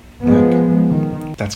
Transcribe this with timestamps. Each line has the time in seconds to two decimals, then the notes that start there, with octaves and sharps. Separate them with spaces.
0.23 F3 G#3 B3
0.91 D#3